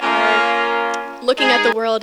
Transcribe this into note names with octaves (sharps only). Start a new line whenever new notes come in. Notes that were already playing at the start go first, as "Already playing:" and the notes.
Already playing: A#3 C#4 F4 A#4
G#3 D#4 G#4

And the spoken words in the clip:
are looking at the world